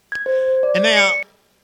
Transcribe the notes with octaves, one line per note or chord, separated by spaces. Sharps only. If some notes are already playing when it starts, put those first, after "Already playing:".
G#6
C5
D5
C#7